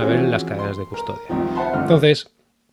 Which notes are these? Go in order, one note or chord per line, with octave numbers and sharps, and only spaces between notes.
E3 F3 C4 C#4 F#4 G#4
C6
A#4
C2 C3 D#3 F3
C5 E5 F#5 A5 B5 C6
C2 F2 D3 F6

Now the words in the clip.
haber en las cadenas de custodia. Entonces,